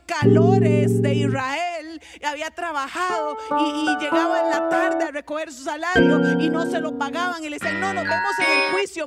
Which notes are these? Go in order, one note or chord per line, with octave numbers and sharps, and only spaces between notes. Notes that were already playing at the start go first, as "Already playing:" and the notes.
A#2 F#3 A#3 C#4 G4 G#4
A4
D4
F#5
E4
A5
F#5
F3 B3 C#4 A#4 G6
G2 F6 A#6 B6
A#5 F#6 G#6
D#4 G4 C#5 C#7